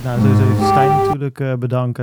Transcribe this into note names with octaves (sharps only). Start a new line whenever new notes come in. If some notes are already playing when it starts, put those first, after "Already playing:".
G#2
G4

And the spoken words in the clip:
Nou, sowieso even Stijn natuurlijk eh, bedanken.